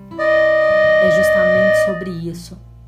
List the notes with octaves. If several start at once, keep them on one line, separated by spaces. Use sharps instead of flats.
D5 D#5